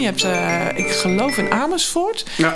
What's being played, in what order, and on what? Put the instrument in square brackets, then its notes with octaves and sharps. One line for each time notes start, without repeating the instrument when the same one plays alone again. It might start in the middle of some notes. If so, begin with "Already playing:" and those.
Already playing: [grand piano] C3
[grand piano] G3 D4 A4 [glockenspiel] E7
[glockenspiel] D7
[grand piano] C3 [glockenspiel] C7
[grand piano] G3 D4 A4 [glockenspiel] D7
[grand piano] C3 [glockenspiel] C7
[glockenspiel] B6
[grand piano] G3 D4 A4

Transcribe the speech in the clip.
Je hebt, eh, ik geloof in Amersfoort, Ja.